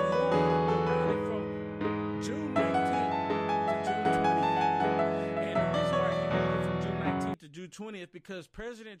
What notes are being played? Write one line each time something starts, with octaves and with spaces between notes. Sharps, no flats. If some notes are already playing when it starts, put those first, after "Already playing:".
Already playing: E2 D3 F#3 B4 C#5 D5
B4
E2 D3 F#3 G#4
G#4
A4
B4
G#2 G#3
G#2 G#3
F#2 E3 G#3 E5
F#5
G#5
A5
F#2 E3 G#3 A5
G#5
E5
F#5
F#2 E3 G#3 F#5
G#5
A5
F#5
G#5
F#2 E3 G#3 F#5
E5
E5
E2 B2 F#3 E5
D5
C#5
D5
E2 B2 F#3
F#2 C#3 F#3 F#5